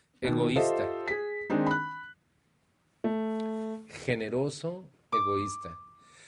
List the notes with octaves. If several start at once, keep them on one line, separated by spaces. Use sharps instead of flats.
B2 D#3
F4 G4 A4 C5 D#5 E5
G#4 B6
D#3 G#3 C4 D4 D#4
B5 F#6
A3
D6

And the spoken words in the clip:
egoísta. Generoso, egoísta.